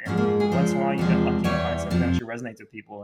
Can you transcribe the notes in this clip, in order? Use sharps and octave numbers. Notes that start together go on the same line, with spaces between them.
G#2 F3 G#3 C#4
A#3
G#4
A#2 F3 G#3 C5
E2 C3 F3 G#3
E2 E3 G3 C#5
F2 C3 F3